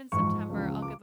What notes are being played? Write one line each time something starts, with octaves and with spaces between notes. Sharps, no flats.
G#2 F3 C#6
C#2 C#3 F3
D6